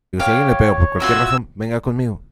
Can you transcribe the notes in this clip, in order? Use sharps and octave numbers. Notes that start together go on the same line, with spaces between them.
G4 C#5 F5
F4 F#4 E5 E6 G#6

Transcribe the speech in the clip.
Digo, si alguien le pega por cualquier razón, venga conmigo.